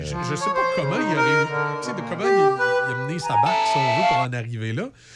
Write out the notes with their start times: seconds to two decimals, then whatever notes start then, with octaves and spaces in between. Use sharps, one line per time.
0.12 F3
0.41 C#5
0.55 C5
0.81 C#3
0.96 D#4
1.16 A#4
1.49 D3
1.82 B2
1.95 A#2
2.23 G4
2.59 B4
3.23 G#5 A#5
3.46 C#4 A4 E5
4.00 F5 C#6